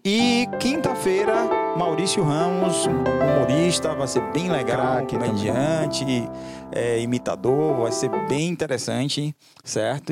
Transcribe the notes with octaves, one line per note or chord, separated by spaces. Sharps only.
G2 D3 G3 G5
C5
C5
A4
A4
G4
E4
G4
A4
G4
G4
E4
E2 C3 E3 G4
C5
E5
D5
D5
D5
A4
G4
G4
A4
C2 C3 G3 E4
E4
G4
E4
G4
G3 A4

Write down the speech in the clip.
E quinta-feira, Maurício Ramos, humorista, vai ser bem legal, Craque comediante, é, imitador, vai ser bem interessante, certo?